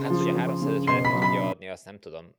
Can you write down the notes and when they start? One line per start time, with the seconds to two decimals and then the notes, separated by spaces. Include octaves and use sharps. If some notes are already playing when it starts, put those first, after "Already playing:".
Already playing: C#3 C6
0.10 F3
0.36 F3
0.62 C#3
0.87 B2 C6 C7
1.05 B5 B6
1.14 F#3
1.22 B5 B6